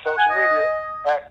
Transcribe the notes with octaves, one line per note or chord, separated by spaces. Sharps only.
F#5
G#5
D#5